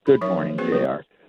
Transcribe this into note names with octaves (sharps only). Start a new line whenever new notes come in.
B5
F3 F#3 D#4 A#4 C#5 E5
E3
A#3 C4 F#4 G#4 B4 C5
F#3 B3 F4